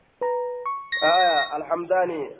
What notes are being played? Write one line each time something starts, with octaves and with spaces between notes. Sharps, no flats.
B4 A#5
C#6
A#6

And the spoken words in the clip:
آية الحمداني.